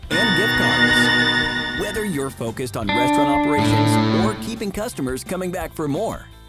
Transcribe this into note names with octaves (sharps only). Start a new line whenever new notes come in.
B2 D#3 A#5 F#6 A6 A#6
D4
A2 A3